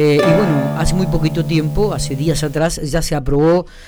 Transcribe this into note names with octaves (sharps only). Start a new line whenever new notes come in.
D2 D5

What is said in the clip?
Eh, y bueno, hace muy poquito tiempo, hace días atrás, ya se aprobó